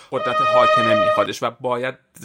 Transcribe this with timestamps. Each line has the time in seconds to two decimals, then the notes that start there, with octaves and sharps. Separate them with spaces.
0.18 D#5